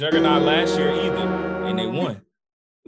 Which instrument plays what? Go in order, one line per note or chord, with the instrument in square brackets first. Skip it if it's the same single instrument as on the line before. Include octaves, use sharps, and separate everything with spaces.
[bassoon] D#2 [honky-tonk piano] E3 [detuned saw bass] F#3 [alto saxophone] A#4